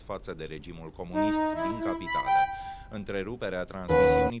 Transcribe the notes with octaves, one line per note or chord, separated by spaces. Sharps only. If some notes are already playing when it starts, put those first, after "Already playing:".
D#4
E4
E4
B5
G5
D#2 C#4 B4 F#5